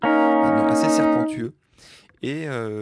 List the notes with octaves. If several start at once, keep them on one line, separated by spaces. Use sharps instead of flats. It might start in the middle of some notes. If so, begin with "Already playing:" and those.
A#3 C#4 D#4 A#4